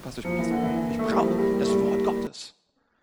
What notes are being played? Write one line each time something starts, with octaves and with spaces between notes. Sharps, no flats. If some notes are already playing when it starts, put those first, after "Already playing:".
F3 A#3
E3 A#4
D3
E4
E3
A#4
A#4
A3
A#4
G3
F3 A#4
G3 A#4
G3 A#4
A3
G3 D5
A#4
A#4